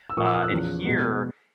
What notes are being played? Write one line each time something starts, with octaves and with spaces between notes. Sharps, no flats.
E6
A#2 F3 A#3 C#6 D#6
D6 E6
D#6 F6
E6 F#6
E2 C#3 F3
B2 G#3 B3